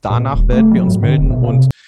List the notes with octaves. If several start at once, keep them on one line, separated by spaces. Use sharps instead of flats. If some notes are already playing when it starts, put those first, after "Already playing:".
A#2
D#1
A3
F#3
G#2
D3
F1
B2
C3